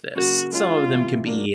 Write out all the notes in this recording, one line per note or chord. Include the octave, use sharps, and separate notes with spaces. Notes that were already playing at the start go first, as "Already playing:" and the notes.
C#3 F#3 A#3 F#4
G#3 C#4 F4 F#4
C3 E3 G3
F#3 A#3 D4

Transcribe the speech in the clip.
this. Some of them can be